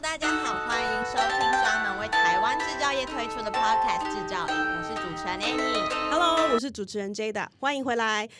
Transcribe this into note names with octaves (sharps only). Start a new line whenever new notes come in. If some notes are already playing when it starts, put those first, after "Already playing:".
D#4 F#4 A4 F#5
B3 F#4 A4
C4 E4 G4 G5
A5
A5
G5
A3 C4 E4 F#5
B3 E4 A4 A5
C4 E4 G4 B5
D#4 A4
A3 C4 G4 A5
D#4 G4
D#4 A4 G5
D#4 G4
C4 D#4 A4 D#5
E5
D#5
C4 D#4 A4 D#5
A3 C4 E4 E5